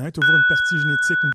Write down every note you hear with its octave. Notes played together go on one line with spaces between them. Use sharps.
F#6